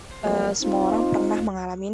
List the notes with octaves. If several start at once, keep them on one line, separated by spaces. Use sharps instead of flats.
F3 F#3 A3 A#3 C4 F#4
C4 D#4 F4